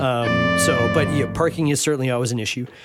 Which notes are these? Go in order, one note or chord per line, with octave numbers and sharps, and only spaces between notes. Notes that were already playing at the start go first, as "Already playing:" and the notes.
G#1 F2 A2 D5